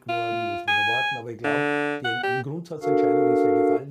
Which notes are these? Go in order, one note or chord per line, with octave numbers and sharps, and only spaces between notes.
F4
G#5
D3
F#5
G4
D4 F#4 A4 A#4 F5